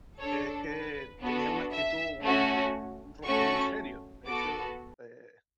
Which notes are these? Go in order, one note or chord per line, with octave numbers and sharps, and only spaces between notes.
D4 A4 C#5
B4
B3 D4 F#4 A4
E5
A3 C#4 F#4
A3 C#4 F#4 A4 C#6
B3 F#4 A4 D6